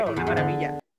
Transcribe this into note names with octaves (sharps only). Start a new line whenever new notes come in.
A2
E2
G#2
D3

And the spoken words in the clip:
en una maravilla.